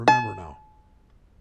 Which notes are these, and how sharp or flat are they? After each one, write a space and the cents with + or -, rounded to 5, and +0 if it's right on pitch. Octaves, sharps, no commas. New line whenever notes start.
A5 -40